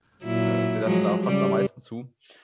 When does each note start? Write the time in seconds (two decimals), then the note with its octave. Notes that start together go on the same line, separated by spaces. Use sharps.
0.24 A#2 F#3 E4
0.84 F3 F#3 G#3
1.22 C#3 G3 G4